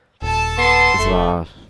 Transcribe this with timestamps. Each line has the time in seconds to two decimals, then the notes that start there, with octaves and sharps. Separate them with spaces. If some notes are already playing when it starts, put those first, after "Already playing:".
0.22 D#1 A4 A5
0.58 B3 C6
0.99 F1 A3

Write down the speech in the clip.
Es war